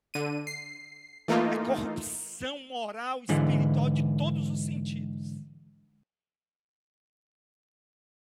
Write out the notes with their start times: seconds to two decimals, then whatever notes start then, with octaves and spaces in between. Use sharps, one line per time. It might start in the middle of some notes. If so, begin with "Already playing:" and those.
0.14 D3 D#7
0.47 C7
1.28 E3 A3 A#3 D#4 F4
3.29 G#2 D3 E3